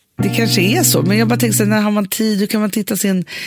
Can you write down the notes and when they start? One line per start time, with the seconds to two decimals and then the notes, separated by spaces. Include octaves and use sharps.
0.19 B2 A#3 D4 F5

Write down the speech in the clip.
det kanske är så. Men jag bara tänker så här, när har man tid, hur kan man titta sin